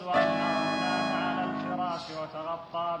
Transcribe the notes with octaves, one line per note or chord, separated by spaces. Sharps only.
G#1 G#3 A3 F#4 D5 E5 G#5 A6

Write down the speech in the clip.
أنه نام على الفراش وتغطى